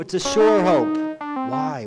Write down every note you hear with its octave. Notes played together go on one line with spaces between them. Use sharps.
C#4
D#4
D4
C4
C4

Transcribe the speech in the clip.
It's a sure hope. Why?